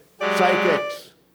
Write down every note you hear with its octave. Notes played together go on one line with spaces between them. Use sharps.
F#3 G#3 G4 D5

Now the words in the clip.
psychics.